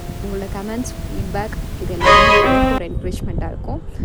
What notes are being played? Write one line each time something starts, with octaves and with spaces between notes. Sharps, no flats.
G#4 C#5 D#5 B5 C6
C4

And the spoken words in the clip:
உங்களோட கமெண்ட்ஸ் ஃபீட்பேக் இது எல்லாமே எனக்கு ஒரு என்கரேஜ்மெண்ட்டாக இருக்கும்.